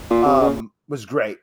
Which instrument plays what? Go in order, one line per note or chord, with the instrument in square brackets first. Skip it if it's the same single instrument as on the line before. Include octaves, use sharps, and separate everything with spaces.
[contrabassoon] A#2
C3
C#3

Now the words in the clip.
um, was great.